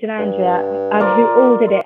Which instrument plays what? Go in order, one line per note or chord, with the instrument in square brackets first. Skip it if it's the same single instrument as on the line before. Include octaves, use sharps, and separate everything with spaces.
[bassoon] G2
[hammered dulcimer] F4 A#4 D5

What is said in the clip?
and Andrea, and who all did it,